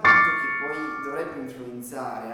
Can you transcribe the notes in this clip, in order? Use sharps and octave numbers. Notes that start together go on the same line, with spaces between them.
C#6 D6 F6 A6 C7 C#7